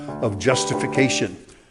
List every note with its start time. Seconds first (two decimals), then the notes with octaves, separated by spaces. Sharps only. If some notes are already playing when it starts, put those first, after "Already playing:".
Already playing: D3
0.08 D2
0.30 D2
0.51 D3 G4 B4
0.73 D2 G4 B4
0.94 D3 D4 G4